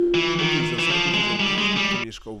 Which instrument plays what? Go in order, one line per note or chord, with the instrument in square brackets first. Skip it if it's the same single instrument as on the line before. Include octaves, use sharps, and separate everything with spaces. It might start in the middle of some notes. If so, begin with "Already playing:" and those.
Already playing: [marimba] F4
[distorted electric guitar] E3
D#3
E3
F3
G#3
G3
G#3
G3